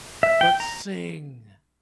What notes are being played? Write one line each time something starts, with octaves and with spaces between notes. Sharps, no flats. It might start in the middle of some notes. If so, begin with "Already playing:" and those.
E5
G5
A#5